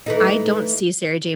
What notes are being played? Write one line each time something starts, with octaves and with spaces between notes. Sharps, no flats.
E3 A3 D#4